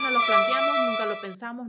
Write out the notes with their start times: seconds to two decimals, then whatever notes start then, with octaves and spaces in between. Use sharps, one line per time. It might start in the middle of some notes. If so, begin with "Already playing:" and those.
Already playing: D6
0.18 E5
0.66 E5